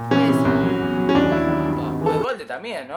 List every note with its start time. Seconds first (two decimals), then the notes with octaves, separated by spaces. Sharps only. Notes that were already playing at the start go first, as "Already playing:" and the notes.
Already playing: A#2
0.11 E3 C#4
0.28 C3
0.45 C2
0.63 F#3
0.80 E2
0.97 F#3
1.09 C#4
1.15 D#2 D4
1.31 F#3 E4
1.48 D#3
1.66 G2
1.84 G#1
2.01 E3
2.06 A4